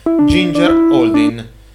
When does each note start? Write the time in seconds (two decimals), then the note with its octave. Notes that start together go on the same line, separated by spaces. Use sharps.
0.06 E4
0.19 D4
0.55 D4
0.67 E4
1.14 D4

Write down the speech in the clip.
Ginger Holding,